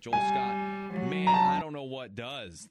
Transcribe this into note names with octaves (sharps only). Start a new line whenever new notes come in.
G3 G#5
F#3
A#5
A5